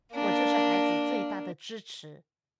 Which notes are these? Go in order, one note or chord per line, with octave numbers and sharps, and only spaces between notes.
A#3 D4